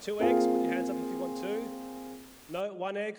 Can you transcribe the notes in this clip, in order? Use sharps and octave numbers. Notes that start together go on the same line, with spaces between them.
A#3 C4 F4 G#4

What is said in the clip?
Two eggs? Put your hands up if you want two. No, one egg.